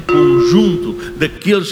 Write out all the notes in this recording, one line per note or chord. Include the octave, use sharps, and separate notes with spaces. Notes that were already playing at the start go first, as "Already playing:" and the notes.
F4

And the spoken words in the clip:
conjunto daqueles